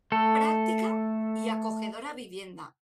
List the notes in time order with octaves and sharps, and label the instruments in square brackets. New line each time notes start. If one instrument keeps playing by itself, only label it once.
[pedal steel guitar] A3 A4